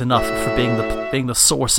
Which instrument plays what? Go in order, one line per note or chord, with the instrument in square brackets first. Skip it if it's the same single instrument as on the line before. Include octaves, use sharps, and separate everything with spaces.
[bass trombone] A2 [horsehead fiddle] F#4 E5